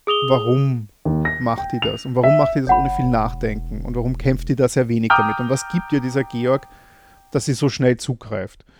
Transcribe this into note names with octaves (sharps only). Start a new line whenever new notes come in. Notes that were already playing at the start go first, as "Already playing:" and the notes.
G#4 D#6 F7 G7
D#2
A#6
G5
F7
E5
F#1 C#5 F#5 B5
E1
G5 A#5 D6 D#6 F6 G6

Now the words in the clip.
warum macht die das und warum macht die das ohne viel Nachdenken und warum kämpft die da sehr wenig damit und was gibt ihr dieser Georg, dass sie so schnell zugreift.